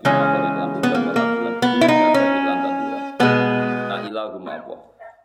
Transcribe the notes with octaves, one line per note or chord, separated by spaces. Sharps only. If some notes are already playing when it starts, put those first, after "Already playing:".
C#3 E3 G#3 C#4
B3
A#3
A#3
B3
E4
D#4
C#4
B2 G#3 B3